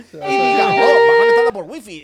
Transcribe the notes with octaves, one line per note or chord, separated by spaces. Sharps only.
G4
A#4